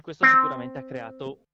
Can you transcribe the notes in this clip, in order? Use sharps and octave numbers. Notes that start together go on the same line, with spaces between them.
C4